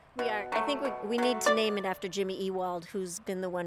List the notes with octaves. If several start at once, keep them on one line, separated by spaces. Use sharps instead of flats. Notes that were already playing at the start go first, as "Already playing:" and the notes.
B2
F#3 A3
B2
F#3 A3
D5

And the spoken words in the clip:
We are. I think we, we need to name it after Jimmy Ewald, who's been the one